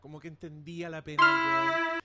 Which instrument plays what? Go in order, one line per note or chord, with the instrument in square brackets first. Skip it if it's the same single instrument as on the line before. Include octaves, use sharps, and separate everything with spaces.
[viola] E4 [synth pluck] C6 F6